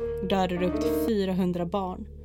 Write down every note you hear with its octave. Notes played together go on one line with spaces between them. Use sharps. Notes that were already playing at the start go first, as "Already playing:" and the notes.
Already playing: A#3
D4
D#4
A3
A#3
D#4